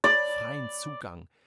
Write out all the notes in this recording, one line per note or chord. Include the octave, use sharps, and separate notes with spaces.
D5